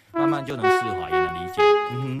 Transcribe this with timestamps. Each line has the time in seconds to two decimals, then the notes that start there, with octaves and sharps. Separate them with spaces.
0.15 E4
0.63 F#4
1.11 F#4
1.58 G#4